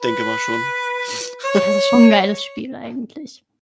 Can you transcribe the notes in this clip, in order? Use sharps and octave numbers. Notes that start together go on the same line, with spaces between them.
B4
C#5